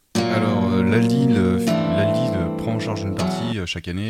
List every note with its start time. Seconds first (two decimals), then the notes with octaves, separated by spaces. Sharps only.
0.15 A#2 F#3 A#3
1.67 G2 E3 A3 C4
3.19 E2 B2 F#3